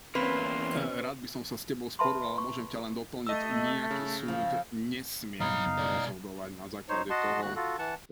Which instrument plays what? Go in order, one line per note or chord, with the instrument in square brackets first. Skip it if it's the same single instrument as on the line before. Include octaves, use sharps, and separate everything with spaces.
[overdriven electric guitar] E2 A#3 [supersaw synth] C4 C#4 [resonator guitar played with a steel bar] B4 [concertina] C6
[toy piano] B4 E5 A5 B5 C6
C#6
[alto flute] A3 [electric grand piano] D#5 E6
[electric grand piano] C#3
[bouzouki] F3
[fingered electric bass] A1 G2 B2 [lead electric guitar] F#3 B5 [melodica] D#4 F5
[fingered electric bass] F#2 C#3 B3
[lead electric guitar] B2 D5
[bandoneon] D#4 C5 C#5
F#4 D#5 F#5 A5 C6
D#2 A2 F#4 F#6
F4 F#4 A4
E3 F#5 A5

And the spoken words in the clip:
E, rád by som sa s tebou sporil, ale môžem ťa len doplniť. Nejaký súd nesmie rozhodovať na základe toho, e,